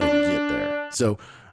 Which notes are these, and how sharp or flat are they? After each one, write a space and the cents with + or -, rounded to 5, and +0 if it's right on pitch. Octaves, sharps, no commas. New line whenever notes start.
D4 -10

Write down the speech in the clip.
to get there. So